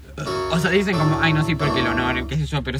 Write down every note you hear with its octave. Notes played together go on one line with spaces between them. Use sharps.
F#2 C#3 F#3 C#4 F#4
A2 F#3 A3 D4 A4
F#2 C#3 E3 A3 D4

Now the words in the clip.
eh, o sea, dicen como, ay, no, sí, porque el honor, qué sé yo, pero